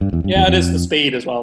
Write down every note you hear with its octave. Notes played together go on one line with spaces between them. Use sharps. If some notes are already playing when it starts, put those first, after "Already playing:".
G2
E2
G2
E2
F2